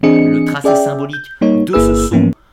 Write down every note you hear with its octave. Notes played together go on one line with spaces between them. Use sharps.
E3 C4 D4 G#4 D#5 C#7
C#4 G#4 D5 E5 G5
G6
G3 A#3 D#4 C#5
G1 A#3 E4 G#4 B4 E6
G#2 E3 F3 A#3 B3 C#4